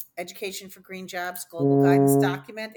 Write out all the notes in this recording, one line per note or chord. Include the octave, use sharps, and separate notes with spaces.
C#3